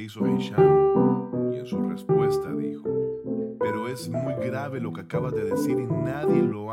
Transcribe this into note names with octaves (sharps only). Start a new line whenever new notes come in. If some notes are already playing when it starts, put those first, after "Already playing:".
C3 G3 B3
D2 G4
C3 G3 B3
B2
G3 B3
D2 G4
D3 A3
C2 A4
B2 A3 C4
A2 B4
E3 B3
E5
D5
A2 C5
E3 B3
D2 B4
A4
D3 A3 C4 B4
G4
D2 E4
G4
C3 E3 G3 B3 F4